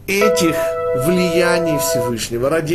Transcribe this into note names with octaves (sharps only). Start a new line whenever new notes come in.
B4 E5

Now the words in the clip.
этих влияний Всевышнего, ради